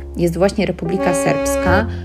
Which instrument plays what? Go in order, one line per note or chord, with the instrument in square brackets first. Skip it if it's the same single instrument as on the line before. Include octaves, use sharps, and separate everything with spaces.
[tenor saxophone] C#4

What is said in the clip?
jest właśnie Republika Serbska,